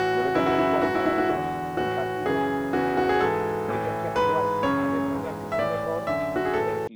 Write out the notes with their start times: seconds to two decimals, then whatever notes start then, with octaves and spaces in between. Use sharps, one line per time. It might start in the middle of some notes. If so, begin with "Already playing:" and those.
Already playing: A2 E3 F#4
0.35 F#2 C#3 E3 E4
0.46 F#4
0.58 E4
0.82 G#2 E3 F#4
0.95 E4
1.06 E4
1.18 F#4
1.29 E2 D3 F#4
1.77 A2 E3 F#4
2.26 F#2 C#3 E3 G#4
2.73 E2 C#3 E3 F#4
2.97 F#4
3.09 G#4
3.20 G#2 E3 A4
3.68 A2 E3
4.15 G#2 E3 B4
4.63 F#2 C#3 E3 C#5
5.11 G#2 E3
5.52 E5
5.59 A2 E3 D5
6.07 F#2 D3 E5
6.36 F#4
6.45 G#4
6.54 A2 E3 A4